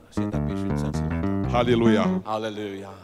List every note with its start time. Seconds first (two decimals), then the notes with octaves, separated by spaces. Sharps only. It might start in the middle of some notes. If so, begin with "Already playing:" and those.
0.17 G#2
0.33 D2
0.50 G2
0.70 D2
0.94 D#2
1.10 E2
1.23 G2
1.44 C2
1.61 A1
1.86 A3
2.05 F#3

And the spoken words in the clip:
现在必须站起来祷告。哈利路亚，Hallelujah.